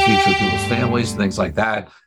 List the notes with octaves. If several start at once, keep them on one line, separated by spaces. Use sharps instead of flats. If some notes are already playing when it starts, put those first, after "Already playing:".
Already playing: G4 G5
G1 G2 D3 A3